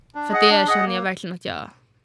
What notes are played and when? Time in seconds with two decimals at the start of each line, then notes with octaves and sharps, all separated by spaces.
0.15 D4
0.32 G#4 D#5 F#5
0.49 D4
0.67 G#4 D#5 F#5
0.85 A#3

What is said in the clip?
För det känner jag verkligen att jag